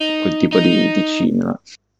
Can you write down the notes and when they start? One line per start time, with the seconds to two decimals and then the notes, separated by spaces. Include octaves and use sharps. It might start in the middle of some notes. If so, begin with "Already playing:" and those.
Already playing: D#4
0.53 D#4